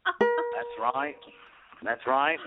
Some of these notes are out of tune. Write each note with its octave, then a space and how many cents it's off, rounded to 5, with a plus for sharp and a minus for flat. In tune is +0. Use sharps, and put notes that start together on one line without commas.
A#4 +40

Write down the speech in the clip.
That's right. That's right.